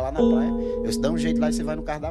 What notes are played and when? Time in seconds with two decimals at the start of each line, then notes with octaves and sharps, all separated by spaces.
0.18 A#3 G#4 B4